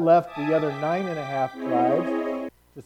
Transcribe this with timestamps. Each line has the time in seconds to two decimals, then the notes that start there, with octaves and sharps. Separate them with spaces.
0.24 E5 G#5 A5 D6 D#6
0.60 G5 D6 B6
1.52 C4 E4 G#4 C#5 D#5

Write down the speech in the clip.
left the other nine and a half tribes to